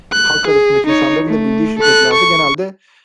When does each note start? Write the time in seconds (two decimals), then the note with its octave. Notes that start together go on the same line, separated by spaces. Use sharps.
0.13 F#6
0.47 G#4
0.86 D#4 C#5
1.27 A3
1.78 A4 F#6
2.13 C#6